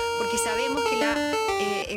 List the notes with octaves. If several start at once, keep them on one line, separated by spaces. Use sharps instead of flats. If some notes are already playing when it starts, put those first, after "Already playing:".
Already playing: A#4
A#4
A4
D4
D4
A4
G4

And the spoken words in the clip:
porque sabemos que la, eh,